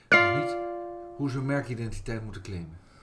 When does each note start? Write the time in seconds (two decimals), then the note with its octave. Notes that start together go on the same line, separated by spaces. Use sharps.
0.12 F4 D5 F6 C7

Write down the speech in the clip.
nog niet hoe ze merkidentiteit moeten claimen.